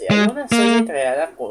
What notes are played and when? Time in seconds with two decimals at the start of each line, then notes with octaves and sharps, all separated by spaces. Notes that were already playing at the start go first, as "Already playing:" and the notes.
0.11 G#3
0.52 A#3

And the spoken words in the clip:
hay una serie creada por